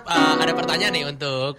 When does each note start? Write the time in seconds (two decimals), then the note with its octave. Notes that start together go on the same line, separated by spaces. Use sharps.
0.14 C#3 F3 B3 C#4 D#4 F#4